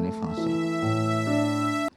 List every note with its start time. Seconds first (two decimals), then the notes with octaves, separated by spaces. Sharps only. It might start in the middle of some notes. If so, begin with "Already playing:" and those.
Already playing: A3
0.23 E5
0.37 E3
0.52 E5
0.82 A2 E5
1.27 D4